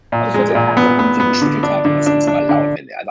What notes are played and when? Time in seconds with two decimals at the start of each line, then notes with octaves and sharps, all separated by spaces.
0.12 A#2
0.34 G#3
0.55 A#2
0.77 B3
0.99 B3
1.20 B3
1.41 D3
1.63 D4
1.85 D3
2.06 D4
2.27 D4
2.49 D3